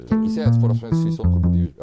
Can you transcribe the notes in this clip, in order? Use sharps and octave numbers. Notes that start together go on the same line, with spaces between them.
A3
A#2
E3
F2
F2